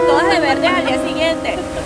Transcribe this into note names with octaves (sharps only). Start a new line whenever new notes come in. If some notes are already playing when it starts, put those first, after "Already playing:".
Already playing: E4 F4 B4
E4
D#4
C#4
C4
D#4
D#4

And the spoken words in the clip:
todas de verde al día siguiente.